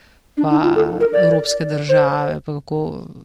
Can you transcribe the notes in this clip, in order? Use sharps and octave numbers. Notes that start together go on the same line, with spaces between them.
D4
D#4
F4
A4
A#4
D5
C5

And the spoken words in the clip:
pa evropske države, pa, kako,